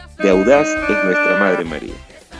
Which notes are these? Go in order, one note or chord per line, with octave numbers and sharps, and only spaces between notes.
D#4
D#4
D4
D4
G3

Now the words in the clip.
de audaz es nuestra Madre María.